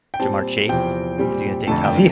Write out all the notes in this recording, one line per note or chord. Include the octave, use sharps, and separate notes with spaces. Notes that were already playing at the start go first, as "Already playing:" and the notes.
G5
A#2 G3 C4 A5
E2 C3 F3 C4 G5
A#2 G3 C4
F2 D3 A3 A5
G5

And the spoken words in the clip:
Ja'Marr Chase? Is he gonna take Tyler? Is he Boyd?